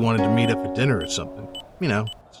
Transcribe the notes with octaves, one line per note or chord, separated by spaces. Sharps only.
C#4 F#4 A#4